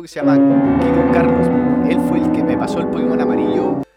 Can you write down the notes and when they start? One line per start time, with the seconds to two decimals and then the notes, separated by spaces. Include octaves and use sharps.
0.21 C#3 C#4
0.36 C#3
0.50 D#2 C4
0.64 E1
0.79 F3 B3
0.94 F3 C4
1.07 D#2 B3
1.21 D#2
1.35 F2 B3
1.50 D3 B3
1.64 D3 C4
1.79 F2 C#4
1.92 F3 D4
2.07 D3 D#4
2.21 F2 D#4
2.35 F2
2.41 B3
2.50 C2 C4
2.64 G#3
2.78 B2
2.92 G#3
2.98 B3
3.07 G#3 C4
3.21 G#3 C4
3.30 D#4
3.35 B2 D4
3.44 G4
3.49 C2 F#4
3.63 C#3